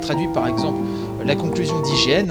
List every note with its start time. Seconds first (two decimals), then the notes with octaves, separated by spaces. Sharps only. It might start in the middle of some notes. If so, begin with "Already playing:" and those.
Already playing: E3 F5
0.13 E3 G5 A#5
0.36 A2 E5 G5
0.48 C#6
0.57 G3 G5 A#5
0.80 G3
1.02 A2
1.24 G3
1.46 A#3
1.68 A#3 A5 C#6
1.83 A#5
1.91 E3 A5 C#6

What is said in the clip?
traduit par exemple la conclusion d'IGN